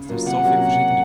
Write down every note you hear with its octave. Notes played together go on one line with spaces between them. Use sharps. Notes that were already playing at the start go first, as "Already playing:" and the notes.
Already playing: C#3
F#3 A#3 F4
C3 F#5
F#3 A#3 C#4 F#4